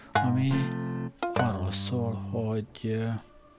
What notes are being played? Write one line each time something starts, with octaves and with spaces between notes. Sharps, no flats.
G#2 F5 F#5 G#5
C3 F3 A3
F4
G2 D5 F#5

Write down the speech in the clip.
ami arról szól, hogy